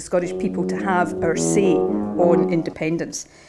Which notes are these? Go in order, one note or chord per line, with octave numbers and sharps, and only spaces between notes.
F#2
F#2
G#2
F#2
E2
F#2
G#2
F#2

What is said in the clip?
Scottish people to have our say on independence.